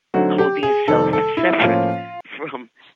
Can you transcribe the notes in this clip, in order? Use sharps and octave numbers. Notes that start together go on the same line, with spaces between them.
D3 F#3 A3 C4 D#4 F#4
G4
G#4
F2 C3 D#3 G3 C4 A4
A4
E4
A2 F3 A#3 C#4 F4